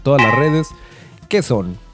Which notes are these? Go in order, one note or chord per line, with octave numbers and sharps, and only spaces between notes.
G#5 C6 A#6 B6 D7 E7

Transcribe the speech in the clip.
todas las redes, que son